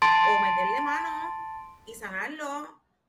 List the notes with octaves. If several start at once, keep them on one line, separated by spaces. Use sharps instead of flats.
A5 C6 A6 D7